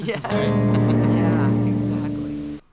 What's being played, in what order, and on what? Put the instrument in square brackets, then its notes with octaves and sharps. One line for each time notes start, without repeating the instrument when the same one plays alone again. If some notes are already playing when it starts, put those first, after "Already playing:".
[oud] D2 G#3 [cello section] A#2 F3 G3